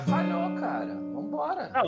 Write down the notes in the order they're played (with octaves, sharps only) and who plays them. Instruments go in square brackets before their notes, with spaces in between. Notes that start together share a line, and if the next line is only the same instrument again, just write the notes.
[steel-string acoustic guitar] F#3 D4 C5 D#5